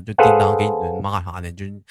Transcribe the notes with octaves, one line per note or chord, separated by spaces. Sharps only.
G#4 A4 B4 C5 F5 F#5